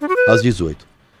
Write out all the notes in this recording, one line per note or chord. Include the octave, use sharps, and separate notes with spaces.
D4
F#4
B4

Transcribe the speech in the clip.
às 18.